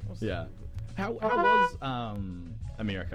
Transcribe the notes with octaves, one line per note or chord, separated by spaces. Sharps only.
A3
B4
F4
B4